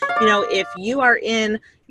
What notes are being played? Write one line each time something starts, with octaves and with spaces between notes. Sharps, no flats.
C#5
F5
D5